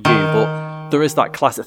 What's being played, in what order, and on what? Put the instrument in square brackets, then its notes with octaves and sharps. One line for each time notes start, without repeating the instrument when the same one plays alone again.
[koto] D#3